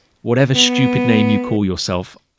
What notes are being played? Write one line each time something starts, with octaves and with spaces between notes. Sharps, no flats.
B3